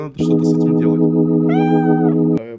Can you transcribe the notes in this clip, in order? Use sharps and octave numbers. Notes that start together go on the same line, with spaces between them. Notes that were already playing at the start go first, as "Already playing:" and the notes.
E3 B3 D#4 G#4